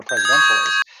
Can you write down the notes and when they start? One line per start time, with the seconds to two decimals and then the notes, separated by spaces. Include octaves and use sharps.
0.09 G6
0.17 G#6
0.25 D#6
0.33 C#6